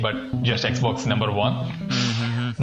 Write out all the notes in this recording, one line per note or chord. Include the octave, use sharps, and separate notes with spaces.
C4
B2
G#3
B2
C4
B2
G#3
B2
E3
G3